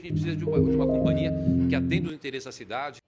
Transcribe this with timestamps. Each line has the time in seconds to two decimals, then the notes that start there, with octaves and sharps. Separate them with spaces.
0.10 G2 D#3
0.47 A#4
0.55 C2 C3 D#3 G#4
0.67 A#4
0.78 C5
0.89 D#5
1.01 F2 D#3 D#5
1.46 F2 C3 F3
1.92 D3 F3